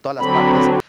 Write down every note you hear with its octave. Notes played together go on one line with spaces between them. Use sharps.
D3 F#3 C4 B5